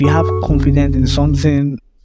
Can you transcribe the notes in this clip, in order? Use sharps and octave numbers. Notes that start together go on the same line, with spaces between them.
F#2 F#4 A4 C#6
G1 F2 C#3